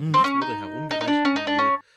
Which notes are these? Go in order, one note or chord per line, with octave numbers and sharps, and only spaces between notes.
C4
C#4
D#4
D#4
D#4
D4
C#4
D#4
D4
C#4